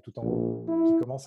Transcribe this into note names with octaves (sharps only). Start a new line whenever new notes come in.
A#1
E4